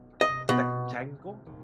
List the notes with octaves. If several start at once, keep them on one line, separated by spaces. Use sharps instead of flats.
D#5
B2